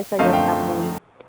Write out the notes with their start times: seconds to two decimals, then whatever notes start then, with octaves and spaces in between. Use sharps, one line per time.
0.18 F#2 D3 F3 A3 C4 D#5 F5
0.33 F5 G5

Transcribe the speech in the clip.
esa ya está muy